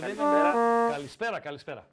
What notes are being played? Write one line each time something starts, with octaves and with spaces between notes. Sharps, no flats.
D4
A#3